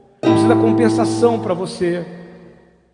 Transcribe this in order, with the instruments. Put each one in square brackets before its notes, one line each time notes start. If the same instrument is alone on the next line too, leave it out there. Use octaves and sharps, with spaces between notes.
[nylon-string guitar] A2 E4 G4 D#5